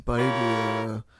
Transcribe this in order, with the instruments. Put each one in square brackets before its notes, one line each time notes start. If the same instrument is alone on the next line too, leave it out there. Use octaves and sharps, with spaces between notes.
[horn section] E4 F4 G4 A#4 C#5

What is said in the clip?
parler de,